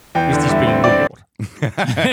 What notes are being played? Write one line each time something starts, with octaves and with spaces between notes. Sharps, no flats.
E2 G5
D3
G3 E5
C4
C4 D5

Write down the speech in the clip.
hvis de spillede uafgjort.